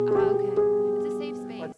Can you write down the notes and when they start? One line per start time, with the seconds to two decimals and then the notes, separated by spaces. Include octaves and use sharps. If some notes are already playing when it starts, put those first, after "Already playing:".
Already playing: B2 G#4
0.11 G#4
0.15 G4
0.57 G#4